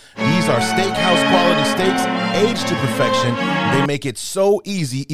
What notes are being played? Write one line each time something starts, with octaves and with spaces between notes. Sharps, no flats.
A2 F#3 A3 C#5
F#5
C#3 A3 C#4 D#5
A#2 F#3 A3 C4 F#5
F5
A#2 A3 C4 C#5
C5
D#3 F#3 A#3 C#4 C#5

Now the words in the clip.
These are steakhouse quality steaks aged to perfection. They make it so easy.